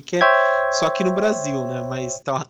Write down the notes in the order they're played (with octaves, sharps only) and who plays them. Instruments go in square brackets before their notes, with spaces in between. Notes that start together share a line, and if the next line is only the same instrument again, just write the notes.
[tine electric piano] C5 C#5 E5 G5 G#6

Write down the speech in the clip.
que é só aqui no Brasil, né, mas tá